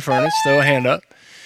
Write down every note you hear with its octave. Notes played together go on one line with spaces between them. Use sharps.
G#5
D#5
G#5
A5